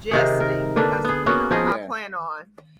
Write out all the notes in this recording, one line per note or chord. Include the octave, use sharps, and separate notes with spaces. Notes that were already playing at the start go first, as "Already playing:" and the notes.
C3 D#3 G#4
A#4
D3 A#3 D4 B4
B3 G#4
A#3 B3 C#4 F#4
F3 D#4 G#4 D#5